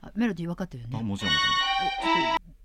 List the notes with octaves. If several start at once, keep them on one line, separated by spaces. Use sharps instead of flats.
C#6 F#6 A#6
G5
E4 A#5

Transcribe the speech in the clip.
あメロディー分かってるよあねもちろんもちろん、えちょっとえ